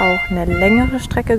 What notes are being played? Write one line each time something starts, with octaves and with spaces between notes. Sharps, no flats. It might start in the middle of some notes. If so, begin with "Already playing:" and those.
Already playing: F5
F5